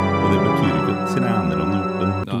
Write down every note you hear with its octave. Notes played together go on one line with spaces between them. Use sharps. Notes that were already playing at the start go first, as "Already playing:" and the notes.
Already playing: F#2 C#3 E3 G3 B5 D6
G2 F#3 E6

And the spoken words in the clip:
Og Det betyr jo ikke at trenerne har gjort en Nei.